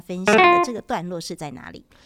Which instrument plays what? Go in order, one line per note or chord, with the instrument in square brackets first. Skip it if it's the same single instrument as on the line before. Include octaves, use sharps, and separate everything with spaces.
[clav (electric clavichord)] G#3
A3
F#4
F4